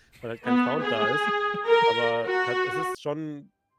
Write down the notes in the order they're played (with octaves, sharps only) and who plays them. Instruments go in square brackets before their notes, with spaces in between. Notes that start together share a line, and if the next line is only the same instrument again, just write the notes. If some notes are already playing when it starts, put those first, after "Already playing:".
[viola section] B3
G#4
A#4
F#4